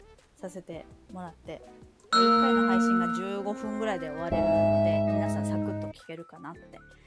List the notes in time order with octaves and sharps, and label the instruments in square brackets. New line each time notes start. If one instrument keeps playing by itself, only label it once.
[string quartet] A#3 A#4 [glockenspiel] E6 F#6
[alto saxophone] C4
[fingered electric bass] G#2 [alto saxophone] E5
[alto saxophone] D#4